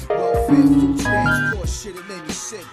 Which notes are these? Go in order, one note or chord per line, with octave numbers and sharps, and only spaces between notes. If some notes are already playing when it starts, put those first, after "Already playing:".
G#4 A#4 D5 D#5 F5
G2 D3 C#4 D4
A2 B3 D#5 G#5 B5 G#6
D3 F6 G6